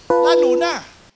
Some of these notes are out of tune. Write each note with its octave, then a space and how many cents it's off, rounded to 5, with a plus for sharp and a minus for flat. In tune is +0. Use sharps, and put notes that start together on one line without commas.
F4 -15 B4 +0 A5 +0